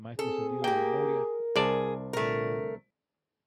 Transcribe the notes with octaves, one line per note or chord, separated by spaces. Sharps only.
C4 G#4 A4
A#3 G4 A#4 G5
C2 G#4 D5 A5
A#2 D3 A3 A#4